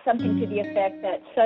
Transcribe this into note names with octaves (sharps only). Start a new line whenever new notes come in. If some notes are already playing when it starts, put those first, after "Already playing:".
G#2 F#3 C#4
D#4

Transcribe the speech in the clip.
something to the effect that so